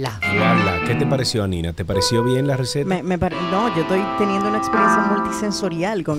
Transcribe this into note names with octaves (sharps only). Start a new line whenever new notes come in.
C2 A#2 G#3 F5
F3 G3 G#3 C4 D4
A4 A5
D#2 B2
B4
C4 E4 G4 C#5 B5
F3 G3 A3 C6